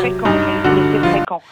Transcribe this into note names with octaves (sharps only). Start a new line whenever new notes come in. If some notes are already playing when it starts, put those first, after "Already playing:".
Already playing: C3 F#3
G2 D#4
D3 F#4
F4